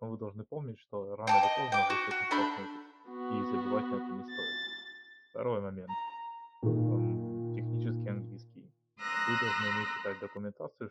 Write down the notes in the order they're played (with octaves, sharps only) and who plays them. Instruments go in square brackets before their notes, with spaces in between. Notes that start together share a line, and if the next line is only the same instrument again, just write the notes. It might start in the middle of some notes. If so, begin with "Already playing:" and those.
[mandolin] G5 A5 D6
D#5
G5 D6
F#4
F#4
A3 D4 B5 G6
[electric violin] B3 F#4
A6
[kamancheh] A#5
[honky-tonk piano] A#2 D#3
[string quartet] A#5 C6 D#6 E6 F#6 A#6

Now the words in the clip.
но вы должны помнить, что рано или поздно вы с этим столкнетесь, и забивать на это не стоит. Второй момент. Эм, технический английский. Вы должны уметь читать документацию,